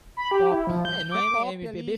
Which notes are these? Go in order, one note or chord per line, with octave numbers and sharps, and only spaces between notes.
B5
G4
E4
F3
G6
D6